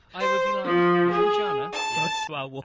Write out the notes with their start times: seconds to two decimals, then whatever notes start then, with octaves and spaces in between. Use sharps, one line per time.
0.20 C5
0.65 F3
1.11 G#4
1.72 A5